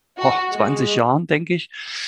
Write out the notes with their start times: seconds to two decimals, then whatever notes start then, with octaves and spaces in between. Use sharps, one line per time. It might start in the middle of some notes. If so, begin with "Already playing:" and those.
0.19 F#4
0.51 G#3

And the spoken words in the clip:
oh, 20 Jahren, denke ich,